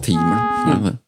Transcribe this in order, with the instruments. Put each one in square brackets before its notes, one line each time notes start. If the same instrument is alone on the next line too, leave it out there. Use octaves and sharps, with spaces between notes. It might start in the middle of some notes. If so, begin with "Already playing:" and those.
[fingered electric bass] A#3 [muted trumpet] G#4
[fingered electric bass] A#3
A#3
C4
B3